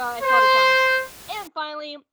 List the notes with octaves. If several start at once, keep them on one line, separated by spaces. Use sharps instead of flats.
C5